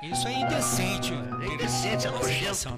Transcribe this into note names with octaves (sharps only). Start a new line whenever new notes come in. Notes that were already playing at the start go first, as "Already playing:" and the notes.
Already playing: G#5
B2 G5
G5
B2 F5
D#5
D6
B2
B2
B2 D#6
C6
B2 G#5
G5
F5
B2 D#5
C5
B4
C3 G4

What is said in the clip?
Isso é indecente. Né? É indecente, é nojento.